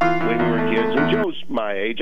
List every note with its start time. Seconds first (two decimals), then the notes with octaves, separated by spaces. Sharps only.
0.01 E3 F4 F5
0.21 E3
0.39 E2
0.58 A3
0.78 A3
0.97 E2